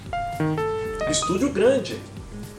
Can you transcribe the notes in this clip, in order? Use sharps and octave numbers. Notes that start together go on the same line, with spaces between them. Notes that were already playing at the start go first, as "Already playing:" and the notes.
F5
D#3
A4
D#5
D#6